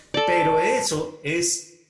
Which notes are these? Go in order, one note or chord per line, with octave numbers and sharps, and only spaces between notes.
A4 D5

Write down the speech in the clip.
Pero eso es